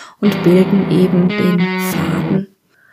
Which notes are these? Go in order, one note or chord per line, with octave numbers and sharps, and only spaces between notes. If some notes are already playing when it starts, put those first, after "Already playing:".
E2 G3
G#3
F#3
D#2 E3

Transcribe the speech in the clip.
und bilden eben den Faden.